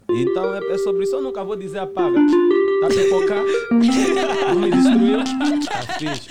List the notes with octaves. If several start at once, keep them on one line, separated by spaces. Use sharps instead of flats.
F4
G4
A#4
G4
F4
D4
F4
G4
G4
G4
G4
G4
A#4
A#3
C4
G4
G4
F4
C4
A#3
C4
C4
D4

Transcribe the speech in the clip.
Então é, é sobre isso. Eu nunca vou dizer apaga. Tá a pipocar? não me destruiu? Tá fixe.